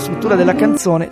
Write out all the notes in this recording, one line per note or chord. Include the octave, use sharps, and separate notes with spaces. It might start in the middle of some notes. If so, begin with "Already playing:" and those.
Already playing: C#3 C#4 D4
A#3
B3
C4
C#4
D3 D4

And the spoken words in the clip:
struttura della canzone,